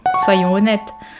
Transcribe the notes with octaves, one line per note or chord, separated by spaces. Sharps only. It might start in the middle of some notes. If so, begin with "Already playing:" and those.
F#5
C#6
A5